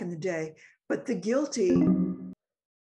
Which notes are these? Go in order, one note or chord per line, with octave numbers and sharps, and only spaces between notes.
C4
F3
D#4
F#3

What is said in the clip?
in the day. But the guilty,